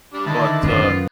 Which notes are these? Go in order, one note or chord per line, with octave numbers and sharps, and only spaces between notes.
G3 D4
D3 D#3 E4 A5 B5
F#2 B3 F4 C5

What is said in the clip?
But uh,